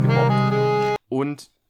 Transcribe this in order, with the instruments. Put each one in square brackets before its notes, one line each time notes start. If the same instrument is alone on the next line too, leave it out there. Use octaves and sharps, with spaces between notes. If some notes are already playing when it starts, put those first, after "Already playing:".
Already playing: [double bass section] C3 D#3 G3
[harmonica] A#3 A#4
G#3 G#4
G#3 G#4